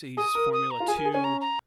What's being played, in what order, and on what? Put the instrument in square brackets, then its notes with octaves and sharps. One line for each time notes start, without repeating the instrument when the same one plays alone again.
[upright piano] G#4 [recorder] D#6
[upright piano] A#4
[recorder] D#6
A#5
[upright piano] F4
[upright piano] G#4 [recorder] G#5
[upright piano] A#4
G#4
[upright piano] C#4 [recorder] G#5
[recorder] A#5
A#5